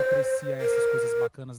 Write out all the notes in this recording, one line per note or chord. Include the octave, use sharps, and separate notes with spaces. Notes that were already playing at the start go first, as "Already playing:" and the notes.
Already playing: C5
A#4